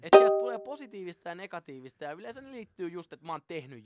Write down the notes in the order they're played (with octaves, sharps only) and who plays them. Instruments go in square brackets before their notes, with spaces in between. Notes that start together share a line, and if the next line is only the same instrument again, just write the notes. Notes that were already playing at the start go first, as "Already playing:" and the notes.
[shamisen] G4 D#5